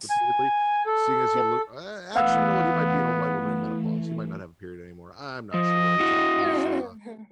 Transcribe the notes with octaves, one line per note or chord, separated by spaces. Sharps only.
G#5
A4
E3 A3 B3 F5 F#5 E6
F3 D#5
E4 F#4